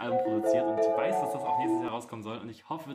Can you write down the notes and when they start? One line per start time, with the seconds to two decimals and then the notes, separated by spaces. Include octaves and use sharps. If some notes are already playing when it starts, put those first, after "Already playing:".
0.08 C5 F#5
0.25 E4
0.43 A4 C5 E5 G#5
0.60 E4
0.77 A4 C5 E5 G#5
0.94 C#5
1.11 F#5 A5
1.29 C#5
1.46 F#5 A5
1.63 E4